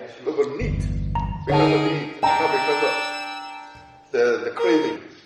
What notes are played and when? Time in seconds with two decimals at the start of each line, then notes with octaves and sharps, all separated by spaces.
0.61 G1 E2
1.15 A#5
1.50 D3 D#4 G#4 A#4 C#5 F#5 A5
2.23 D4 G5 A#5 E6
4.58 A#4